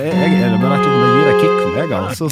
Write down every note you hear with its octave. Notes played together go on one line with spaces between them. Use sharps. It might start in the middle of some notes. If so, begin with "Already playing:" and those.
F#3 F5 A5
G#4 C5